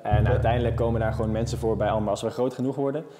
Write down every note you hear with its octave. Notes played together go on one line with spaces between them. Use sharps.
D2 A2 C3